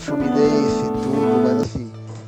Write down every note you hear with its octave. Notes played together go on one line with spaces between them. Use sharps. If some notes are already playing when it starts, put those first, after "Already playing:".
D4
B3
A3
A3
A3
B3
A3
B3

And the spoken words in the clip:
Fluminense e tudo, mas assim,